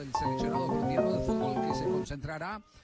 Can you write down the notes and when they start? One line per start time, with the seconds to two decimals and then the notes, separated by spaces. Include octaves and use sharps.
0.15 A5
0.25 C3 A#5
0.39 G3 A#3
0.54 C3 A#5
0.68 G3 A#3 A5
0.83 C3 F#5
0.97 F#3 A3 D#5
1.12 C3 D#5
1.27 F#3 A3
1.41 C3 F#5
1.56 F#3 A3 G5
1.70 C3 A5
1.85 F#3 A3